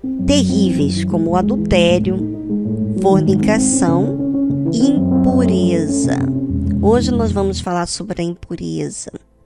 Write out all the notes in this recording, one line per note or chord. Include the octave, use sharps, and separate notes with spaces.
C4
F#2
F#2
C4
E3
F#2
E3
G#3
C#2
G#3
E3
C#2
A2
A2
D#4
D#4
G#3
A2
G#2
F#3
D#3
G#2
C4
C4
C#4
C#3
C#4
C#4
C#4
C#3
E3
C4
F#2
C4
F#2
A3
C#4
A3
C#4
C3
C3
C#4
E1
E1
E1
D#2
E1
E1